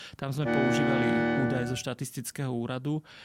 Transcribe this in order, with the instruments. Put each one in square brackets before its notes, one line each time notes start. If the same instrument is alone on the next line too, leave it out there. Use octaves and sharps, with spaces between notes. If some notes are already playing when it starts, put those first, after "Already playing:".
[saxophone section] D#2 A#2 D5 F#5